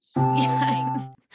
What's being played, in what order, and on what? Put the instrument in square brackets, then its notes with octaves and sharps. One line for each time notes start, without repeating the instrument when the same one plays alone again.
[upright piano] C3 [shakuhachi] A5